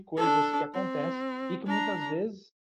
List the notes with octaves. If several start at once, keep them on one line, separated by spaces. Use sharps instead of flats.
D4 A4
C4
D4 A#5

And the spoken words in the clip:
coisas que acontece e que muitas vezes